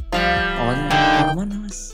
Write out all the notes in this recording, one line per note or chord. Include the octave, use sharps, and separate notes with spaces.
F3 G3 F4 F5 F#5
D3 A#3 D#4 G5 G#5